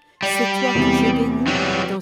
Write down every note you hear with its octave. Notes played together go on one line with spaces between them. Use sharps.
G3 D5
E2 C3 B3
F#3 G3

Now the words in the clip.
c'est toi que je bénis dans